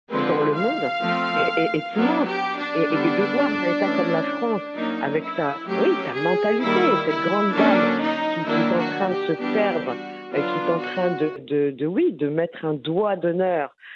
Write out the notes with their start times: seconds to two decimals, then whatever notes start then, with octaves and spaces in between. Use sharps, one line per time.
0.08 D3 F3 G#3 C4 B4
0.55 F5
1.02 F3 A3 C4
1.95 F#3 B3 D4
2.26 G4
2.57 D4
2.88 D3 G3 B3
3.81 E3 A3 C#4
4.74 F#3 A#3 C#4 D#4
5.21 E4
5.67 F#3 A3 C#4 G4
6.14 G#4
6.60 D#3 G3 A#3 E4
7.07 E4
7.53 D3 F#3 A#3 C#4 D4
8.00 D#4
8.46 D#3 F#3 A#3 D4 E4
8.77 F#4
9.08 G4
9.39 E3 G3 B3 D4 G4
9.86 F#4
10.32 D3 F#3 B3 D4 F4
10.78 F#4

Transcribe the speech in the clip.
dans le monde, est, immense. Et, de voir un État comme la France, avec sa, oui, sa mentalité, cette grande dame qui, qui est en train de se perdre qui est en train de, de, de, oui, de mettre un doigt d'honneur